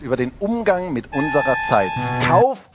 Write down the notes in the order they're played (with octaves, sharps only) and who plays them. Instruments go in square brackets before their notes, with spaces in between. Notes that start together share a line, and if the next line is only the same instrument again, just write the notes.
[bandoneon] G#5 A5
[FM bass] B2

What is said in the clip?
über den Umgang mit unserer Zeit. Kauft